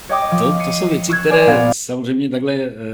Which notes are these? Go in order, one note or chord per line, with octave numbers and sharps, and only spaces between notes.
C#5 D#5 G5 D6 D#6
F3
C7 C#7 D#7
C#6 E6 F#6 G#6
C5 D5 G#5
A#2 B3 F5 G#6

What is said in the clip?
to, to jsou věci, které samozřejmě takhle eh,